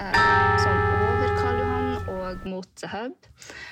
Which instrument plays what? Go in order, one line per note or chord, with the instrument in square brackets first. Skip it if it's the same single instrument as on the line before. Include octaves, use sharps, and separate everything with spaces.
[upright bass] F2 G#2 [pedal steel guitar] G4 G5 A#5 [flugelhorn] G#4 [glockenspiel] E6 A6